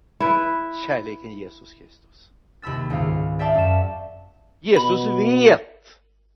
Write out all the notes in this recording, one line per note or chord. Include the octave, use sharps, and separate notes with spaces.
E4 B4
D#2 C3 B5 E6 A6
C#2 G#2 D#3 F5
D5 E5 F5 G5 A5 D6
F#2 E7
B2 B5